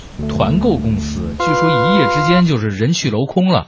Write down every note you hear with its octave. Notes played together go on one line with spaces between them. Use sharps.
D2 A3
F4 B4 F5 C6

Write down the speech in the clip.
团购公司，据说一夜之间就是人去楼空了。